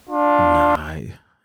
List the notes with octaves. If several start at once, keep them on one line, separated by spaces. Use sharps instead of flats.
D4 F4